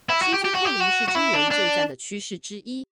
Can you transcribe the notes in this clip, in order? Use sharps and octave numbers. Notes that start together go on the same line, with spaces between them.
E4
F#4
G4
G4
F#4
G4
F#4
F#4
E4
D4
D4